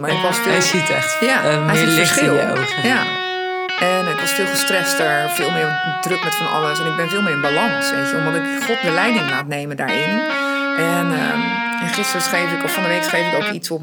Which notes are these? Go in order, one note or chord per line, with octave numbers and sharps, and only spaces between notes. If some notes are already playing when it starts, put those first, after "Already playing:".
F#3
A#3
C#4
C#4
D#4
F4
F#4
G#4
F#4
F#4
F#4
G#4
C#4
C#4
F4
F4
F#4
F#4
G#4
F#4
F4
C#4
C#4
C4
C#4
D#4
F4
F#4
D#4
C#4
C4
A#3
C4
C#4
F4
D#4
F4
D#4
G#3